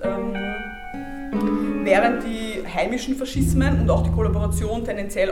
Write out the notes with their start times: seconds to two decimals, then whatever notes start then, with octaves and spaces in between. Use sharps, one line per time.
0.05 A#3
0.35 F#5 G5
0.94 C#4
1.33 G#3 A3 B3 D4
1.64 C#4
1.99 F4 C5 F6
3.35 A#1 E2 A#2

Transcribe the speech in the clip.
Ähm, während die heimischen Faschismen und auch die Kollaboration tendenziell